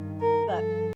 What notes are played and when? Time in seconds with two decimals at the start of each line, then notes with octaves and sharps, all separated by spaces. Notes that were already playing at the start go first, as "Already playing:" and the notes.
Already playing: G2 D#3
0.20 A#4
0.50 G2 F3 A4